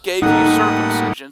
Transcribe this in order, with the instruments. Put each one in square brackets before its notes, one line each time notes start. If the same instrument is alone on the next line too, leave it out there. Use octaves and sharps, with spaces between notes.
[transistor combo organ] A2 G3 A#3 [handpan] D#4 A4 [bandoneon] F#5 D#6